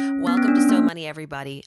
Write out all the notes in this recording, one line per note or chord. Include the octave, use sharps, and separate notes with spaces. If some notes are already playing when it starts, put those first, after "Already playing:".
Already playing: C#4
B3
C#4
D4
C#4
A#3